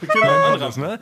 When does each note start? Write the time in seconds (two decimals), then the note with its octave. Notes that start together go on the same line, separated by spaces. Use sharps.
0.09 D#5
0.16 C#6
0.22 E5
0.28 C#5